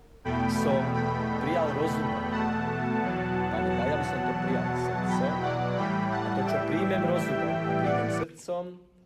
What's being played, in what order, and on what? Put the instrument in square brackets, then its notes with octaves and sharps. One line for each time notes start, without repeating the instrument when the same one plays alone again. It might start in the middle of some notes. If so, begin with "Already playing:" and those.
[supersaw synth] E2 B2 A3 G5 B5
G5 B5
F#5 A5
E2 B2 F#3
F#5 A5
G5 B5
D5 F#5
A2 E3 G3 G5 B5
F#5 A5
E5 G5
E5 G5
D5 F#5